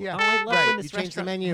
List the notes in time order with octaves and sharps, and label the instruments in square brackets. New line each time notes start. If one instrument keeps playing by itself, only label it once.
[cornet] A4
B4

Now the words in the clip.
Yeah, Oh, I love right. when You this changed the restaurant menu.